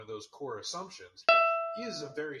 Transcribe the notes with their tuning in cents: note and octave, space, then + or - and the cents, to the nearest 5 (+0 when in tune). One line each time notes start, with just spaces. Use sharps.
E5 +15